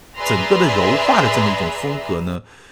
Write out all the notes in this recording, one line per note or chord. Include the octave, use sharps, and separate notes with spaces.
G#4 B4 D5 E5 A#5 C6